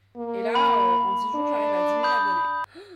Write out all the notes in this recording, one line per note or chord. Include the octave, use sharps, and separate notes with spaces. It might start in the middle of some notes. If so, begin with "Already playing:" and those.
A#3
B5
D4
B5 D#6 G6